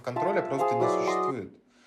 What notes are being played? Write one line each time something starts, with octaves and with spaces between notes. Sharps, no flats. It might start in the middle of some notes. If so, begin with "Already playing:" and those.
F4 E5 A5
G#4 C5 F5
F#3 E4 B4 D5
F#4 D#5 C6 D#6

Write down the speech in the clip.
контроля просто не существует.